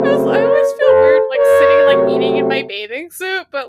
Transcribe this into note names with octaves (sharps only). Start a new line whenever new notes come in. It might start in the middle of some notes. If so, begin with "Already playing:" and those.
Already playing: C#3 F#3 A3 C4
A#4 C#5
A4 C5
A#4 C#5
C3 F#3 A3